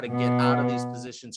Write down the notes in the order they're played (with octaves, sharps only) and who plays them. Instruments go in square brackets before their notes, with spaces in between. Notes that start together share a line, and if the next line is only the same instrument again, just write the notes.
[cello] B2 B3